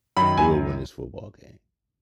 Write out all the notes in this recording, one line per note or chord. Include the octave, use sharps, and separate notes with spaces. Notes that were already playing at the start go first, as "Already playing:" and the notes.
F#2 D#3 B5
G#5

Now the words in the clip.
will win this football game,